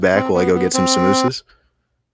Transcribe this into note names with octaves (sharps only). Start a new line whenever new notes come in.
C4
B3
B3
C4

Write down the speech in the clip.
back while I go get some samosas?